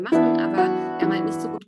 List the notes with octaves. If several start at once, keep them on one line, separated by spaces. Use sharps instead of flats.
E3 B3 D4 E4
F#4
E3